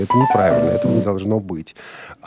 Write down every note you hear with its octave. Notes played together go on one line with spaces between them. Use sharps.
B5
A5
F#5
E5
B2 A3 D5
B2 F#3 A3